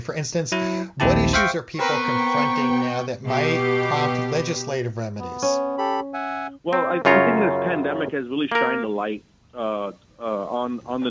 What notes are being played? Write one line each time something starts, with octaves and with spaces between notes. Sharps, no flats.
F#3 E4
A#1 D#2 C4 E4 G4 A5
C5 E5 F5 G5 C#6
B3 C4 A#4 B4 G5 C#6
B2 G4
B3
C#4
G4 A4 B5
E5 F#5 G#5
C4
F#2 C#3 F4 C#5 A#5
A#3 A#4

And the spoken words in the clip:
For instance, what issues are people confronting now that might prompt legislative remedies? Well, I think this pandemic has really shined a light uh, uh, on on the